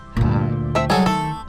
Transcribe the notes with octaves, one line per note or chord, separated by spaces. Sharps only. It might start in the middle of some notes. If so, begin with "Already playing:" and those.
D2 A#2
A3 C4 E5
C2 F#3 G#3 G#4 A4
D#3 A3 A4